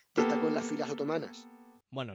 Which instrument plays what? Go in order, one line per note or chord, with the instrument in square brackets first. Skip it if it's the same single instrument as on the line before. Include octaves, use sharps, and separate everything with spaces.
[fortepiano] A#3 B3 G4 A4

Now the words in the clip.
destacó en las filas otomanas. Bueno,